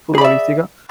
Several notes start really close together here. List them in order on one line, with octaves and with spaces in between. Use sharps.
G#4 B5 D5 E5